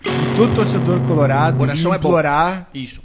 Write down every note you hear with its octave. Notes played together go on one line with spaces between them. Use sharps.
C3 F#3 A#3 F#4 G#4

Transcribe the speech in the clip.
de todo torcedor colorado Oração e é implorar Isso.